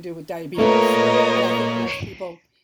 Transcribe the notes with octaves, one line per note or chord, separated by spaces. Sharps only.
A3 A#3 F4 A#4 B4 C#5 D#5